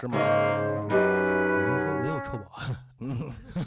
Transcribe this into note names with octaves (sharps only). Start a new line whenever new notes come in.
G#2 C#3 A#3 C5 C#5 D#5
F#2 C#4 D#4 G4 B4